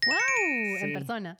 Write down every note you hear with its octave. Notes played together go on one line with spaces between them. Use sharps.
A#6
E7
C#7
D7
D#7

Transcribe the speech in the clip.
¡Wow! En persona.